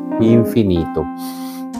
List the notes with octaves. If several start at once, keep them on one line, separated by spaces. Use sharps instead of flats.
D#4
A#2
G#3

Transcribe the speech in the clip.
infinito.